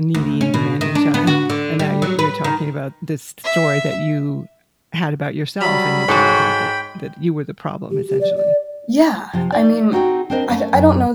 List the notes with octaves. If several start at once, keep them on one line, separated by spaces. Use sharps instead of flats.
D2
C#4
B2
D#3
D4
B3
F#4
D3
G3
F#3
B4
D#3
E5
F#3 G3 B5
G#2 F#4 A4 C#5 G5
G4
G4
D5
D5
C3 F3
D#4 D5
C4 D#4 F#4 G#4 A4 G5
C4 D4 A#4 C5 D#5
A3 C#4
F#2